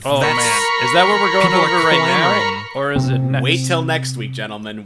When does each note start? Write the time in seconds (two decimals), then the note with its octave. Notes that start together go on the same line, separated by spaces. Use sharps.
0.23 A#4 B5 C#6
2.96 C3 C4